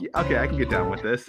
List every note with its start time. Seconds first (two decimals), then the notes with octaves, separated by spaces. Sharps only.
0.16 C#2 E3 C#4 C5
0.71 G1 G#2 B2 B3 A4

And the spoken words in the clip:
yeah, okay, I can get down with this.